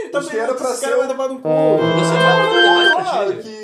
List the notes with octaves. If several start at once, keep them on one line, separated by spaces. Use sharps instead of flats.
D#3
E3 C5
C5
F4 G6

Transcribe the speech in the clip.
Tá Os que era pra Os ser. caras o- vai tomar no cu. Falou assim, Mas "Bah, não, foi demais pra ti.